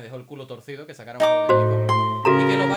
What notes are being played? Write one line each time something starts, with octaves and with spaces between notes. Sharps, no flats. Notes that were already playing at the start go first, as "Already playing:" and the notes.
D#4 A#5 D6
A2 F#4 C5
C6
C#3 F#4 A4 A#4 A#5